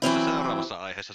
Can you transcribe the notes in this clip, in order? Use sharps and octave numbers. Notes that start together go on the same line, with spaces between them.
E3 F#3 C4 E4